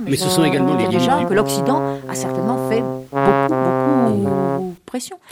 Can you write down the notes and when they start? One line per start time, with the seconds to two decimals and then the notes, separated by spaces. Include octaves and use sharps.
0.20 F#3
0.56 F#3
0.92 F3
1.30 C#3
2.03 C3
3.13 C#3
3.50 C3
4.23 C#3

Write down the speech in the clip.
Mais, ce sont également les limites déjà que l'Occident a certainement fait beaucoup, beaucoup pression.